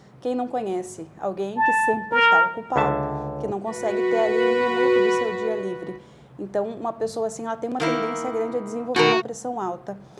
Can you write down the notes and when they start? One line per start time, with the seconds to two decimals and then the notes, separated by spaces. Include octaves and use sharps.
1.56 A5
2.11 A#4
2.76 C#2 D3 E5 A5
3.68 F#4 B4
7.80 D#3 A#3 E4
8.96 B2 D#3 F#4 A#4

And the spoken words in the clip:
Quem não conhece alguém que sempre está ocupado, que não consegue ter ali um minuto do seu dia livre? Então, uma pessoa assim, ela tem uma tendência grande a desenvolver uma pressão alta.